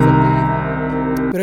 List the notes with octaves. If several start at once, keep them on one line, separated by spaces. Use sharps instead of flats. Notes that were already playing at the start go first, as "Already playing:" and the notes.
Already playing: C2 C3 D#3 A#5